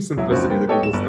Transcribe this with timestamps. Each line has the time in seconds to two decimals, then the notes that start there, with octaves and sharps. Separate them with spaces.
0.17 E1 F#3 E4
0.30 F#1 D#2 C#3 F3 C4 F#4
0.50 A#3 C4 B4 G5
0.67 B3 G4 A4 C#5 D#5 G5
0.82 D1 E7
0.93 G1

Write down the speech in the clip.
simplicity, the Google. I